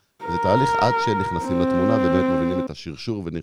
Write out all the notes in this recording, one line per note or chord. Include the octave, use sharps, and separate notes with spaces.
A#4
C4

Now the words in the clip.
וזה תהליך עד שנכנסים לתמונה ובאמת מבינים את השרשור.